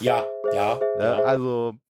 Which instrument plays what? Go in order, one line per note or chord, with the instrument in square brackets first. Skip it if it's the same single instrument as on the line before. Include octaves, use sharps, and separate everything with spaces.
[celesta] G#4 C5 E5
G#4 C5 E5
G#4 C5 E5
G#4 C5 E5